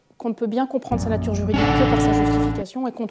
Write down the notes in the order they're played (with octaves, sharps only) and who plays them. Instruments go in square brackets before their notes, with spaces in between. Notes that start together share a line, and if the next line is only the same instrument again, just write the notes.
[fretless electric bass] A#1 F#2 A#2
[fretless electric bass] A1 [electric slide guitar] C#4 D4 A4